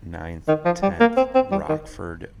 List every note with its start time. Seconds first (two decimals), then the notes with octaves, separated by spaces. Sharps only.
0.48 D#3
0.65 F3
0.83 G3
1.00 A#3
1.17 C4
1.35 C4
1.52 G3
1.69 D#3